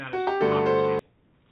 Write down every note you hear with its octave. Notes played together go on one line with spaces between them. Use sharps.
F#4
G4
G2 D3 A3 F#4 A4
A4 C5